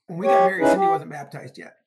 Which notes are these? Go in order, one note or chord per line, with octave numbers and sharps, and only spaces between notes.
G4 C#5
C#4 D#4 E4 G#4 B4
G4